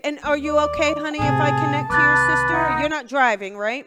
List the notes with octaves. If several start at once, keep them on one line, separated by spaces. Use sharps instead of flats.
D#2
D5
A2 C3 G#4 A5
C2 D#3 B4 D6 F#6 A6
D#4 F#5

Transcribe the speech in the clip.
And are you okay, honey, if I connect to your sister? You're not driving, right?